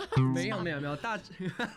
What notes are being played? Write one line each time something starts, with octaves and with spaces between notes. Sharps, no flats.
C3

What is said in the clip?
没有 没有没有，大